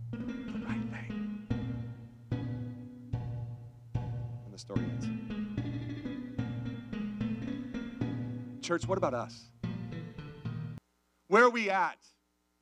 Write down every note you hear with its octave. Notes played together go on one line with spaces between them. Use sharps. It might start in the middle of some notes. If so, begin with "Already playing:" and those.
Already playing: A#2
A#3
B3
A#3 C4
G#3
A3
A#3
A#2 A3 B3
G#3 A#3
A#2 A#3 C4
A#2 B3 C#4
A#2
A#2
A#2 A#3 C4
A3 B3
G#3 A#3
A#2 C#4
D4
C#4
D4
C#4
D4
B3 C#4
A#2 A#3 C4
A#3 C4
G#3 A#3
A#2 A3 B3
C4
B3 C#4
A#3 C4
A#2 B3 C#4
A#2
A#2 F3 G3
D3 E3
D3
A#2 D#3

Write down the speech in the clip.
right thing. And the story ends. Church, what about us? Where are we at